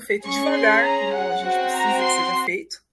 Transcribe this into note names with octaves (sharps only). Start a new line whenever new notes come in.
C#4 G#4 C#6
C6
A#5
F#5
C4 F#4
A#5
C6